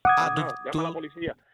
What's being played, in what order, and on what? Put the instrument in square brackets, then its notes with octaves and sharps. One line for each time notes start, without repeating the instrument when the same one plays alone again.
[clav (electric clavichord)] F#5 [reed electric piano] D6 D#6 G#6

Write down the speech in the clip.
Ah, tú- llama tú- a la policía,